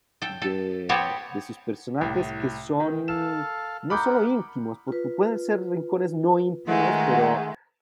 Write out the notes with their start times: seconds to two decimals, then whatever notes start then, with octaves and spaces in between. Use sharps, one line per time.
0.22 A4 G5
0.42 A4
0.89 B3 C4 G4 C#5 A5
2.01 C2 A2
2.80 D#3
3.08 A4 F5 E7
3.90 D#4 A#4 F#5 B5 D6 G6
4.88 F4 B4
6.68 D#3 G#3 A3 F#5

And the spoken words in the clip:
de, de sus personajes que son no solo íntimos, porque pueden ser rincones no íntimos, pero